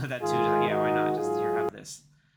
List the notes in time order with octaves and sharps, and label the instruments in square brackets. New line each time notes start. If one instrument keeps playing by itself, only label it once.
[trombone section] G#2 D#3 G#3 F4 G#4
D#4 F#4
G#2 F#3 F4 G#4